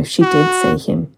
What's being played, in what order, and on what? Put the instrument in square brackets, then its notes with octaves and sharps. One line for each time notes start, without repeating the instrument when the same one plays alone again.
[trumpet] F#4